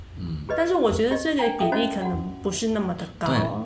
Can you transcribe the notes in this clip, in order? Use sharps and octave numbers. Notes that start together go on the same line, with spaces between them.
G4 B4 D#5
G4 D#5
D4 G5 A#5
A4 E5 F5 G5 D#6
C#4 E4 F#4 C5 D#5
F#4 F#5